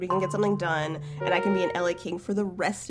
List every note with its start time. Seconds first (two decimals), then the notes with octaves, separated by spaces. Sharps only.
0.10 D3 C6
1.21 F#3 A#4